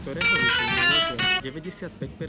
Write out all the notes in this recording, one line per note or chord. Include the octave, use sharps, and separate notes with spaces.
A#4
A#4
B4
A4
G4
F4
E4
F#4